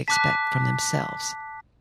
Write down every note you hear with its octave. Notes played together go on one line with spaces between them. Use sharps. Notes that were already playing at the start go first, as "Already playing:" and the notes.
A5 D6 F#6 B6